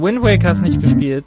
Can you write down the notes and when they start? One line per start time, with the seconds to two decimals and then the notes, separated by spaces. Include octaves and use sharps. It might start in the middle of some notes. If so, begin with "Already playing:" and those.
0.23 A1
0.48 G2
0.68 D2 D4
0.85 C3 A#3 C4 C#4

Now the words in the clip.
Wind Waker ist nicht gespielt.